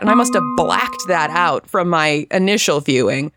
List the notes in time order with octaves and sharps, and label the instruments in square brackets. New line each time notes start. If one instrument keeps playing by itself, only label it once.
[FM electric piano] B3 C6 D#6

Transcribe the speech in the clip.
And I must have blacked that out from my initial viewing.